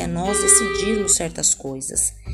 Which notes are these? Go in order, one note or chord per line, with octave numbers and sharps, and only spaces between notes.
G4 G#4